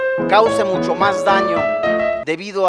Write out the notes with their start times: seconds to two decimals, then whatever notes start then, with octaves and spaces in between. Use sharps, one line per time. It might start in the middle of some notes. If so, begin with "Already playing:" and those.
Already playing: C5
0.18 E3 G#3 B3
0.46 A2 C#5
0.74 E3 G#3 B3
1.01 G#2 C#5
1.28 F3 A3 D5
1.56 G#2 E5
1.83 F3 A3 D#5
1.99 E5